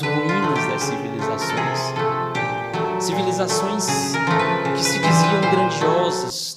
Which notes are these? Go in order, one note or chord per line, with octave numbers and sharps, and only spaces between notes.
D3 B4
F4
F#3 A3
G4
C#3
F3 A3
A#4
A4
C3 G#4
F3 A3 A4
A#2 G4
F#3 A3
A#2
F#3 A3
C#3 G#4
A#4
F3 A3
B4
C#3
B4
E3 G3 C5
B4
A#2 C5
F#3 A3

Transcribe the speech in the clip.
ruínas das civilizações. Civilizações que se diziam grandiosas,